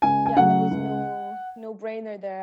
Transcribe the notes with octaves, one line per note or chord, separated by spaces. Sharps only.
C#2 G#5
G#5
C#3 F#3 A3 F#5
C#2